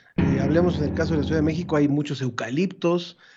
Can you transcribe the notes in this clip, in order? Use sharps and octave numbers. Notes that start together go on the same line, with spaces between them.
E2 G2 C3 E3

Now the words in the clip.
Eh, hablemos en el caso de la Ciudad de México, hay muchos eucaliptos